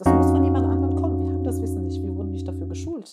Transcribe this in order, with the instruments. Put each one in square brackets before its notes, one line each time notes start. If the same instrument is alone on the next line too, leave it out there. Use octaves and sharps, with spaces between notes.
[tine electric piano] F2 C#4 D#4 F#4 F5